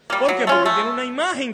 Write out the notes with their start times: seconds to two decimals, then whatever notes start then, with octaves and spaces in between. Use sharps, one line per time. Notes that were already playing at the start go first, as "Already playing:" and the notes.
0.10 G3 A#3
0.28 F#3
0.47 A3 C#4 F4
0.66 A3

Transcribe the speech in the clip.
¿Por qué? Porque tiene una imagen